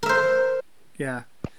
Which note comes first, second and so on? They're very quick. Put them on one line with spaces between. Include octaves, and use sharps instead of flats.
A#4 E5 C5